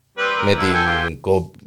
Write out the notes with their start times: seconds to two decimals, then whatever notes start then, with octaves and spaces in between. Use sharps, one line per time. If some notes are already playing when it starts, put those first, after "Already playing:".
0.18 G3 C4 B4
0.38 A#4
0.58 D3 E4
0.73 A4 G5 G#5
0.86 F4 G4